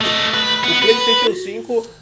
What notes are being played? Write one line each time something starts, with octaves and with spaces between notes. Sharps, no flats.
A3 D#5
B4
B3
B4